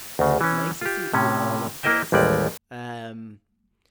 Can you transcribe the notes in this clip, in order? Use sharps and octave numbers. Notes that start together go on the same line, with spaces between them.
D2 C#3
E3 C#4
F4 G4
A2 C3 C#4
A#3 E4 A#4 D#5 E5 G5
A1 D#2 G3 G#3 D5